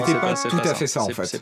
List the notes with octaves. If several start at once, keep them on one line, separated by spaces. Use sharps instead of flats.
E4 F4 G4 B4 F#5 C#6
C#4 C#5 C#6
G4 D5 G#5 D#6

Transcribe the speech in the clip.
pas, tout à fait ça, en fait.